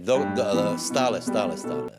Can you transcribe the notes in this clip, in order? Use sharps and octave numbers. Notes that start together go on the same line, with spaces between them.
G2
E3 B3
B2
G3 B3
B2 A4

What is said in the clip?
Do, do, stále, stále, stále.